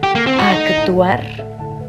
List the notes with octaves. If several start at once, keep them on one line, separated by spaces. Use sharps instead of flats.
G4
A#3
C4
F#4
D#4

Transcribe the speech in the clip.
a actuar.